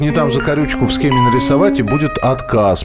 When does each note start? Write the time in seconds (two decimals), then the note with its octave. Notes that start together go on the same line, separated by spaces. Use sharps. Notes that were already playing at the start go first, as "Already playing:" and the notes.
0.10 A#3
0.40 F6
0.60 C4
1.12 B5
1.31 C#4
1.88 D#5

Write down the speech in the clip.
не там за корючку в схеме нарисовать, и будет отказ,